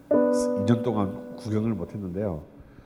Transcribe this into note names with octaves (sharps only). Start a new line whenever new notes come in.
B3 D4